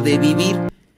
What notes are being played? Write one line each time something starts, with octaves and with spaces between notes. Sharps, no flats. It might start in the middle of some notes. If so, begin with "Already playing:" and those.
Already playing: A#2
F3 D4
D4